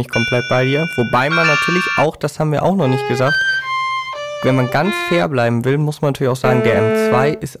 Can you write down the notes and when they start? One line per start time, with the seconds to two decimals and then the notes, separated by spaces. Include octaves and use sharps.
0.13 F#6 D7 F7
1.31 C#6 F6 G6 D7
1.44 D6 A6 D7 E7 F7
2.82 G#4
3.27 G6
3.63 C6
4.16 D5
4.83 F4
6.44 A3